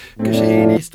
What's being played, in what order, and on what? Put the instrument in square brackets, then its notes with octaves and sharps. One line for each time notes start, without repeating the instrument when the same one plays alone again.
[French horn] A2 [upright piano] A3 C4
[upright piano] A#3 D4
D4 F4